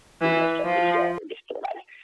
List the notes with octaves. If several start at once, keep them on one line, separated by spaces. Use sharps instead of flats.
E3
F3